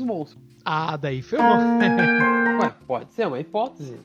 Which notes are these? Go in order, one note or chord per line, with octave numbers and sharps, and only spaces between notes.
A#3
G#5
G5
C5
A#5